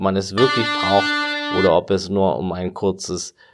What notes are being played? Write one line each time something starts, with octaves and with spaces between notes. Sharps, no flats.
D4 D5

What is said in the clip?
man es wirklich braucht oder ob es nur um ein kurzes